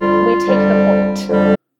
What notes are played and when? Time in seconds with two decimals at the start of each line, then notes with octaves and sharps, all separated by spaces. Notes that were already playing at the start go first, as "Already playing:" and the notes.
Already playing: F2 D3 G3 F4
0.47 F2 D3 G3
1.28 F2 D3 G3